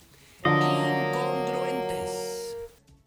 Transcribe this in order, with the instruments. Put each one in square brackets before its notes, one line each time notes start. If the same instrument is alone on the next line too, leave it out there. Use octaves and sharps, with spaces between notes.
[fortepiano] D3 F3 [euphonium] F#3 [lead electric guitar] A#4 F5 [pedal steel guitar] D#5